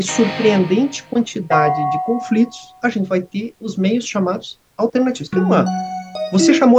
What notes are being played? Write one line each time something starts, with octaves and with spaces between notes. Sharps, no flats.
D#3 C4 D#4
F5 F#5 B5 C#6
F#3
F#5
D#5
E4